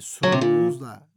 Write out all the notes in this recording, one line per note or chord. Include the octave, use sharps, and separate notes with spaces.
F#3
C3
A#2